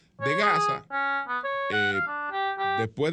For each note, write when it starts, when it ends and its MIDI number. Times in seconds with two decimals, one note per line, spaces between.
0.21 0.39 73
0.43 0.73 68
0.92 1.21 61
1.28 1.39 59
1.44 1.70 73
1.73 1.91 78
1.93 2.05 77
2.08 2.31 62
2.32 2.51 67
2.58 2.82 67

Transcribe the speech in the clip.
de Gaza, eh, después